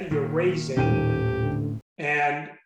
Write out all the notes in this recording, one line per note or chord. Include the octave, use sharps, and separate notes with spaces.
A#2 D#3
D#1 A2 D#3 C#4 G4 G5 D#7
D3